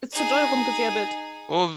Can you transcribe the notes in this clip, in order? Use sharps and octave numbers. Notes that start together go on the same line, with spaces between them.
D#4 G#4